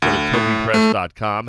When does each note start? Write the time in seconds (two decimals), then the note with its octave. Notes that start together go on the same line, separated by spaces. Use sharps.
0.02 D2
0.33 A2
0.74 A3